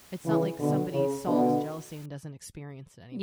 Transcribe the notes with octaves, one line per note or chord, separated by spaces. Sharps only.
C#3 E3
B2 D3
C#3
B2 D3